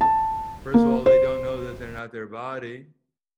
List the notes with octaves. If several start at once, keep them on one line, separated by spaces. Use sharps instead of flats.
A5
A#3
C5